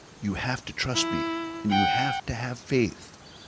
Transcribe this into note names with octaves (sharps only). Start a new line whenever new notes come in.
E4
F#5 G5